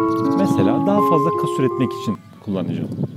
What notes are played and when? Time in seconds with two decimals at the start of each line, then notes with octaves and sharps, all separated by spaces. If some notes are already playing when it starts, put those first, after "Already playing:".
Already playing: E4 A4 C#6
0.25 C#4
0.61 C#4
0.98 G#4 C6
1.34 F4
1.71 G4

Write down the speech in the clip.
mesela daha fazla kas üretmek için kullanacağım.